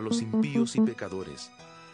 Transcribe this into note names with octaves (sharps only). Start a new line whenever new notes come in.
A#3
A3
A#3
A3